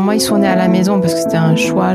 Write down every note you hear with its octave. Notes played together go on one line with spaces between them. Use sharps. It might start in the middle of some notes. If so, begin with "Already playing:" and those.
Already playing: F#4
C4
E4
A3
E3
B4
E4
A3
B3
E3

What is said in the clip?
Moi, ils sont nés à la maison parce que c'était un choix.